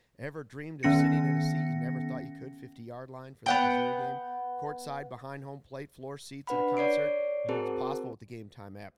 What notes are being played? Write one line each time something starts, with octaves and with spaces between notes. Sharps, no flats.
D#3 B3 C#4 A#6 C#7
B3 F#5 G5
D4 B4 F#5 B5
C#5 D5 C7 D7
C4 F#4 G#4 A#4 C5 A5